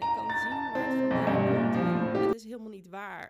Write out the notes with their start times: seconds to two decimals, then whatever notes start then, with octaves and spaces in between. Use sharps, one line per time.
0.02 A#5
0.30 A6
0.52 A5
0.75 C4
1.11 B1
1.27 G2
1.50 A#2
1.74 F3
1.95 A2
2.15 G4